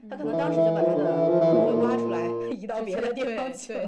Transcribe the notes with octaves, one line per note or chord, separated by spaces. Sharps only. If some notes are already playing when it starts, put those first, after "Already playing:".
D3
E3
E3
F3
D3
E3
F3
E3
A#2
A2
A#2